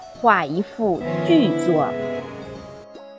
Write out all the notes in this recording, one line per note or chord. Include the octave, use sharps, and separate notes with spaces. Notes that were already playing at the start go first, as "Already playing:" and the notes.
D#3 F3 B3 C#4 E5
D3 E4
F#2 C3 G#3